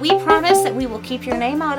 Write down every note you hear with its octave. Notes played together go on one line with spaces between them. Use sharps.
G4
G#4
G4
E4